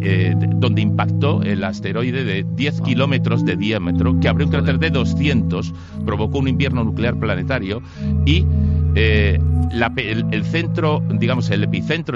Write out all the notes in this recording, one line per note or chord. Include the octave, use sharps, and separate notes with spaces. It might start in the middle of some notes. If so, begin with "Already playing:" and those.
Already playing: G#2 E3
B3
A3
G#3
A2 E3
A3
D4
F2 E3 C4
A3
F2 D3 G#3
F3
G#3
E2 D3 G#3
G#3
A3
B3
A2 E3 A3
G#3
A3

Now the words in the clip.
eh, de- donde impactó el asteroide de 10 Ah. kilómetros de diámetro, que abrió un Joder. cráter de 200, provocó un invierno nuclear planetario y... eh, la el, el centro, digamos, el epicentro,